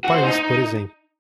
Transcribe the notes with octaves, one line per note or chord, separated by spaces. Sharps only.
F#4
C5
D#4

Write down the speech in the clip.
país, por exemplo,